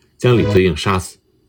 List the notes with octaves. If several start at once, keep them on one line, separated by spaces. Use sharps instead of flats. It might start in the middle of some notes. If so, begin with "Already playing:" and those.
G#2 G#3 B4